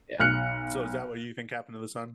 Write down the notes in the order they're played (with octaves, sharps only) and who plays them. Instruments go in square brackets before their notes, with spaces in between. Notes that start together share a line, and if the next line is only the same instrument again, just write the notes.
[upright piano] B1 F6 F#6 C#7